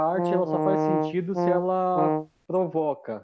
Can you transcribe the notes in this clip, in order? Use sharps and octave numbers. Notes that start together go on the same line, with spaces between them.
F3
D#3
F3
D#3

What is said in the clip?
arte ela só faz sentido se ela provoca,